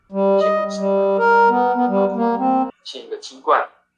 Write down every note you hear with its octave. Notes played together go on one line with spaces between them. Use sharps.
G3
D#5
G3
A#4
B3
B3
G3
A#3
C4